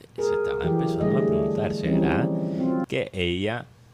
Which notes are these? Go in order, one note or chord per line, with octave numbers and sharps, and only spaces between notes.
G#4 A#4
E3 F#3 G4
D3 G3 A3 G#4 D#5
A3 G#4
E3 F3 G3 C4 C#4 D#4
F#3 C4 F4